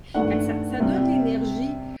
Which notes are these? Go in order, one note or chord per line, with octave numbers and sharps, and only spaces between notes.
G2 D#3 A3 D4 F#5
C3 G3 C4